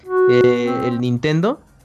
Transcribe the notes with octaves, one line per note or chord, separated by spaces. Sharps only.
F#4
C4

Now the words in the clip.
eh, el Nintendo